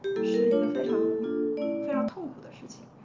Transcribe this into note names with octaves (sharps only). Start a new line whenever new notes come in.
G4
G3 A#3 E4 A4
A#4
A3 D4 F4 C#5
C#5
G4
A#3 E4 A4
A#3 D4 F4
A3 C#4 E4 D5
A3